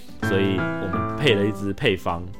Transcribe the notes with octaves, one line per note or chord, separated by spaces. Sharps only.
A2 G6
E3 F6
A2 D6
G3